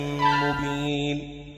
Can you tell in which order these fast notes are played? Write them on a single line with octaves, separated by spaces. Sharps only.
B5 A5 G6 B6 F6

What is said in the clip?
مبين.